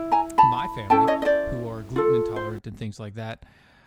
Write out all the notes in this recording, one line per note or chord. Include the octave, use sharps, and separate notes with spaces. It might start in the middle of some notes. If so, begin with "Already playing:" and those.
Already playing: E4
G#5 A#5
A5 B5
C#4 E4 A4 G5 A5
C#5 D#5
D#5
C5 D5
F4 A4
C5